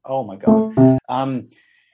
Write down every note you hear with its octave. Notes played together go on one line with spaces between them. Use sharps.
A3
C3